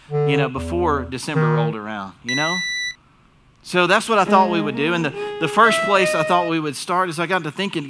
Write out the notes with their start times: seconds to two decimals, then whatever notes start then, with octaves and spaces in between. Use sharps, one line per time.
0.10 D3
0.56 E2
1.35 D#3
2.29 B6
4.26 G#3
4.72 A#3
5.14 G#4
5.64 E5
5.99 D#5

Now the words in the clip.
you know, before December rolled around, you know? So that's what I thought we would do. And the, the first place I thought we would start is I got to thinking,